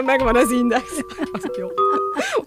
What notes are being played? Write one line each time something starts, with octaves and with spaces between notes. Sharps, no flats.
D5 A#5
C#6
A#4 D6
F#4
F#4
F#4
B4
G4 D#6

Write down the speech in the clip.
megvan az index. Az jó.